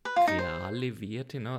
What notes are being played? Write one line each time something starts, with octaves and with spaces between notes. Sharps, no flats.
B4
F4
D#4
C5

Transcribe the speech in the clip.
reale Werte, ne?